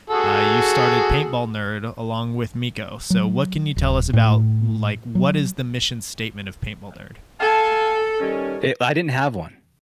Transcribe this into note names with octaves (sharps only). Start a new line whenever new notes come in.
F#4 G#4 A4
F#3
D1
A2
F#3
A4 F5 G#5 A5
D#3 G3 C#4